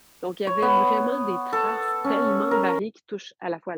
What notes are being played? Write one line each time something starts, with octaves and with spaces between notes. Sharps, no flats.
C#5
B3
A4
C#4
A#4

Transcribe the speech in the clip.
Donc, il y avait vraiment des traces tellement variées qui touchent à la fois à